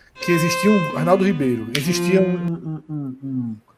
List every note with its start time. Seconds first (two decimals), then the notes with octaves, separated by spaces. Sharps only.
0.19 C5
0.94 B3
1.83 F3